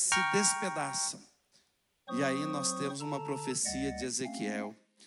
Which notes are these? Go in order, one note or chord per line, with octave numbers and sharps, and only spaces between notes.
G5 A#5 C#6 F6
F#3 C4 C5 C#6 D#6
D3 A4 A5 A#5
D2 G3 D#5 F#5 A6
A3 C4 C#4 F5